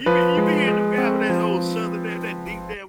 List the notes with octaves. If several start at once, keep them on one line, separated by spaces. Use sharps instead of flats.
F3 B4
G#3
G#3
C4
F3